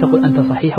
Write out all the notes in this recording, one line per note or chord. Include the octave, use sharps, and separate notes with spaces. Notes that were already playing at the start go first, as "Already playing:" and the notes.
Already playing: C4